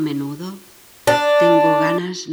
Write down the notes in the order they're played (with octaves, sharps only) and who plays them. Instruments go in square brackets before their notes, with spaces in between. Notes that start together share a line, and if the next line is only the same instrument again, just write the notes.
[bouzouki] D4